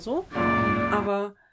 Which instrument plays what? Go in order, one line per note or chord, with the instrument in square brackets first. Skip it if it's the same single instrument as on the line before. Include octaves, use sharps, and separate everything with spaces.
[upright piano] C#2 F#2 A#2 [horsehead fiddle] D5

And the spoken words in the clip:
so. Mhm. Aber